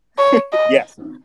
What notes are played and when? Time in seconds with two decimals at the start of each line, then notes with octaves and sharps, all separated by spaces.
0.18 C#5
0.53 D#5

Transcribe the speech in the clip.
Yes.